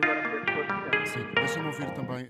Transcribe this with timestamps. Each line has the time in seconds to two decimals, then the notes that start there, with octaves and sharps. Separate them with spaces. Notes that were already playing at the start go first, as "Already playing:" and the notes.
0.03 D#4 F4
0.25 A#3
0.48 A#2 G4
0.70 G3
0.93 D#4 G#4
1.15 A#3
1.37 A#2 A#4
1.59 G3
1.82 F2